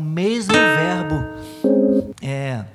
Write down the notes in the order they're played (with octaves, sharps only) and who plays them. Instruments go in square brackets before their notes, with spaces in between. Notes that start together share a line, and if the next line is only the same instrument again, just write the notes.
[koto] D#4 A4
[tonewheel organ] G#3 C4 C#4